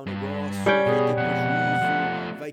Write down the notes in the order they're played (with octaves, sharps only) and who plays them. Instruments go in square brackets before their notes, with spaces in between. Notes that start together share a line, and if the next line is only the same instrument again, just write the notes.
[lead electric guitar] G2
[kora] G3 C#4 G5
[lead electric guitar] B2 [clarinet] G#4
[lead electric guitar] F2 B2 [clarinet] F#5
[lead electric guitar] F3 A3